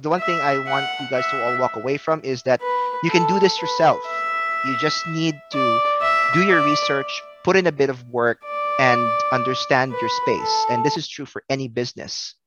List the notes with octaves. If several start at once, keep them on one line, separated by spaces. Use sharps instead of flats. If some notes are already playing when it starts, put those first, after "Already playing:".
E5
F#5
E5
B4
A4
B4
E5
D5
E5
D5
D5
B4
A4